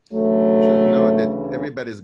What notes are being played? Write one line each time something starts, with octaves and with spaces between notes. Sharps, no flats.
D2 C#3 E3 F#3 A3